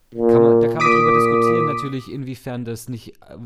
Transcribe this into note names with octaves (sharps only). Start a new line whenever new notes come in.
A#2
A#2 D6 D#6 B6